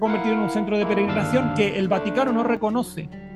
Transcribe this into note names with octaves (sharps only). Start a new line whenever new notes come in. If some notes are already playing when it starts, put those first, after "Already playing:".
E4 A#4 F5 F#5
G#3 A#3 E4
G1 D#2 D4 F5 E6 A6
A3 D4